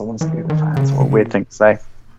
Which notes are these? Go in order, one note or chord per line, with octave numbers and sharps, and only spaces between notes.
E3
D#3
C#3